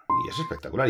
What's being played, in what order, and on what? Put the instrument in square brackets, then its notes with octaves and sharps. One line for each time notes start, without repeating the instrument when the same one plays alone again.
[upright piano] C6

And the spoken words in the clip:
Y es espectacular.